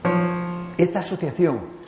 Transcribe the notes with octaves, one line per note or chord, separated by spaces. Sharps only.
F3 C#5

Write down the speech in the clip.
Esta asociación